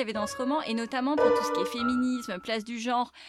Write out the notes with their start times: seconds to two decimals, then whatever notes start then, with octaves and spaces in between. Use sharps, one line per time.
0.15 C#5
1.17 D4 A#4 B4
1.78 E6 F6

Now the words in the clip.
avait dans ce roman, et notamment pour tout ce qui est féminisme, place du genre,